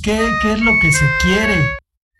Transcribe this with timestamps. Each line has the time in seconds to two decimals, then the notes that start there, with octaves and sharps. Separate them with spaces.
0.19 D#5
0.62 C#6
0.94 C5
1.43 C#5